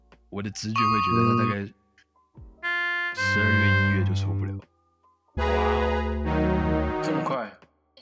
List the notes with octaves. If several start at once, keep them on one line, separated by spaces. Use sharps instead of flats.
C#6 D#6
A#2
F4
G2 C5
D2 G#4 B4 A#5
D#3 F#3 D#4